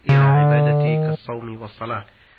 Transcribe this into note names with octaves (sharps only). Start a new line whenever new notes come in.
C#3
D3
D#3